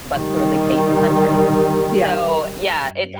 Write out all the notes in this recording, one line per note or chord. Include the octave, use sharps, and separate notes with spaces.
D#3 G3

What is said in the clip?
but clearly hate the country. Yeah. So, yeah, it yeah.